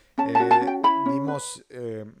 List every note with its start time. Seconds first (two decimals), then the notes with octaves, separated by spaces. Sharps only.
0.18 C#4 A5
0.35 A5
0.40 F#4
0.51 A5
0.61 C#4
0.67 G5
0.83 E4 B5
1.06 C#4
1.28 B4